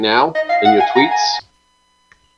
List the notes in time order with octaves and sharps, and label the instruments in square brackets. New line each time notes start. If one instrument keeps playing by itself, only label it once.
[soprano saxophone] D#5
F5
F#5
G#5
A#5
G#5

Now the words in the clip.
now, in your tweets.